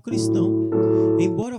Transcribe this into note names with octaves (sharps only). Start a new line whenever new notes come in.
A2 F#3
A2 F#3 A4